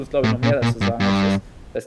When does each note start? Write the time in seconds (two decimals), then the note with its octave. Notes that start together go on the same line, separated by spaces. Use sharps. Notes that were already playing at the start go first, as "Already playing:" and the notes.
0.24 A2
0.43 A#2
0.62 A#2
0.81 G2
1.00 G2